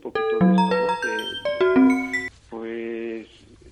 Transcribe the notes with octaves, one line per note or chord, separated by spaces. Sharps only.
A4
F#3
A#5
B4
A#5
G6
G7
D5
F#4
C4
C#7
B6